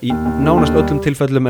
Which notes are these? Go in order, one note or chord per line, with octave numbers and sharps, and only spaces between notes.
D#2
D#2
D3
D#2
G3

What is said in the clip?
í nánast öllum tilfellum